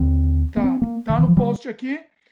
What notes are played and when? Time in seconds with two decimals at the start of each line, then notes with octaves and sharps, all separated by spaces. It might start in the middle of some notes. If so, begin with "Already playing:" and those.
Already playing: D#2 D3 C4
0.57 A#3
0.64 C4
0.82 A#3
1.09 D3
1.18 D#3
1.27 F3
1.37 D3 G3